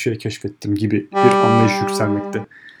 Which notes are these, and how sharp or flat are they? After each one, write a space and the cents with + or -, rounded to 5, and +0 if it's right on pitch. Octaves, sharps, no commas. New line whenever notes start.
G3 +5
G3 +35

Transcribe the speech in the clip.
şey keşfettim gibi bir anlayış yükselmekte.